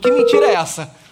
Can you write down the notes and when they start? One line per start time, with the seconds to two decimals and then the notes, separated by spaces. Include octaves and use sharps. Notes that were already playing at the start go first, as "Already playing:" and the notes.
0.05 B4
0.19 A#4
0.33 G#4